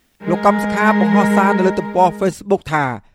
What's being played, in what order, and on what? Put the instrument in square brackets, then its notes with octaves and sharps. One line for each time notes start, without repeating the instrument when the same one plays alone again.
[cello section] G#3 A#4